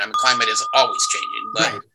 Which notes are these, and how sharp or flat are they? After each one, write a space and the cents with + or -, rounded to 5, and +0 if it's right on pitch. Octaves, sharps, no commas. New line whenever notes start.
D#6 -45
D#6 +5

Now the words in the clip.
I mean, climate is always changing, but right.